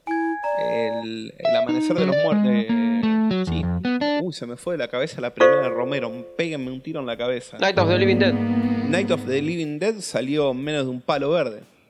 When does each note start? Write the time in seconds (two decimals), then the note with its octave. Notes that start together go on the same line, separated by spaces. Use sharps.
0.07 E4 G#5 G#6
0.44 D5 A#5
1.45 E5
1.69 D#4
1.98 F#3
2.12 D5
2.32 G#3
2.69 A#3
3.03 A3
3.31 F#3
3.47 E2
3.63 F2
3.85 B3
4.01 D4
5.40 F4 A4 C5 D5 F5 C#6
7.76 G#2 G3 A#3 B3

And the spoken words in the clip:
El, el amanecer de los muertos. sí, uy, se me fue de la cabeza la primera de Romero. Péguenme un tiro en la cabeza. Night of the Living Dead. Night of the Living Dead salió menos de un palo verde.